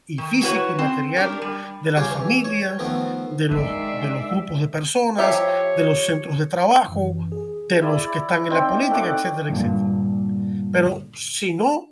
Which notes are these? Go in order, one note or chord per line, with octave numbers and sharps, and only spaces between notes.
D#3
F#3 E4 F#4 A4 B4 C#5
C4
D4 G4 A#4
G3
C#3 G3 F4 G4 C#5
E3
C#5
D#3 F3 A3 B3
D#3 G#3 D4 D5 E5
F3 G4 C#5 E5
F#2 E3
G#4
E4 D5
C4 D#4 D5 D#5 G5
A3 F#5 D6
G2 A#2 D3 E3 F3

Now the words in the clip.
físico y material de las familias, de los, de los grupos de personas, de los centros de trabajo, de los que están en la política, etcétera, etcétera. Pero si no